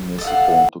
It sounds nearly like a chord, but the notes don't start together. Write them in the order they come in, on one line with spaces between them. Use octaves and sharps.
A4 D#5 F5 F#5